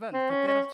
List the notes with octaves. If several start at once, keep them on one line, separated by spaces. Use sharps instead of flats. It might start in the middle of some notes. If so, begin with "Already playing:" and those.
C4
C#4
C#4